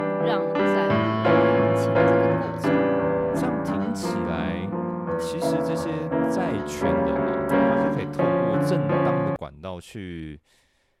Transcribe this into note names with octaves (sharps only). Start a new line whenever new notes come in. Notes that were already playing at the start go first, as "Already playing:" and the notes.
Already playing: E3 G3 D4
E3
G3 D4
A2
E3 A#3 C#4 F4
A2
E3 A#3 C#4 F4
E2
C#3 E3 G3 D4
E2
C#3 E3 G3 D4
G2
F3 A#3
G2
F3 A#3
E2
C#3 E3 A#3 E4
E2
C#3 E3 A#3 E4
D2
C#3 G3 A#3 C#4
D2
C#3 G3 A#3 C#4
D3
F3 C#4
D3
F3 C#4